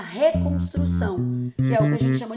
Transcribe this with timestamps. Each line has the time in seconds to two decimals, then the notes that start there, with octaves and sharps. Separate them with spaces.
0.34 F2
0.76 F2
1.17 B2
1.59 C3
1.80 D3
2.01 C3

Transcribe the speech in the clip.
reconstrução, que é o que a gente chama